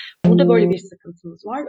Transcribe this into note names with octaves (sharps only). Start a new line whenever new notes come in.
F3